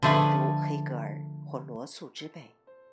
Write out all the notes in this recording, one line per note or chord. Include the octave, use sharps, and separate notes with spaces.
D3 F3 A3 G#4 B4 G#5